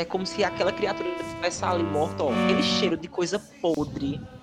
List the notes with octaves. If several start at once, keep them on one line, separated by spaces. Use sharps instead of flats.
E4
G2
F#3 A#3 D5